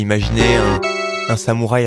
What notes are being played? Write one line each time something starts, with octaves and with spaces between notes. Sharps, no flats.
A#1
A1 G3 C#4 F4 F#4 A#5
E5 E6 C#7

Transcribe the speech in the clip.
imaginé un, samouraï